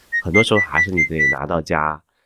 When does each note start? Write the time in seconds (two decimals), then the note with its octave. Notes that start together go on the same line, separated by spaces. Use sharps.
0.13 A#6
0.34 C7
0.56 B6
0.76 B6
0.97 C7
1.19 B6